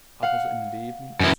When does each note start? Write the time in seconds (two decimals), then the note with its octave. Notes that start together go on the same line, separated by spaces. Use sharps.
0.23 F5 F#5
1.20 F#2 E3